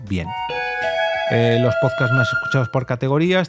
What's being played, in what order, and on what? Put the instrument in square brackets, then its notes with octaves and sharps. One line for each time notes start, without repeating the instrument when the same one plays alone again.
[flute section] F#5 A#5
[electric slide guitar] B4 [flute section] F#5 G#5 G#6
[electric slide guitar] E5
[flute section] F6